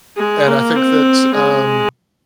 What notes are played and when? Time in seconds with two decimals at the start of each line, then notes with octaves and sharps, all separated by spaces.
0.17 G#3
0.47 A#3
0.75 C4
1.34 G#3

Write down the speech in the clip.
and I think that, um,